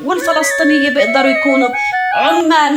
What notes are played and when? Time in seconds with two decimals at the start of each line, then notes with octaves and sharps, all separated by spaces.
0.16 B4
0.21 C#5 A6
0.31 A6
0.41 B6
0.51 A6
0.97 D#5 C#7
1.07 E5
1.17 F#5
1.26 E5
1.35 D#5
1.48 E5
1.61 F#5
1.73 G#5 C#7
1.92 F#5 A6
2.12 G#5 F#6
2.24 F#6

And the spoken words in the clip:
والفلسطينية بيقدروا يكونوا عمال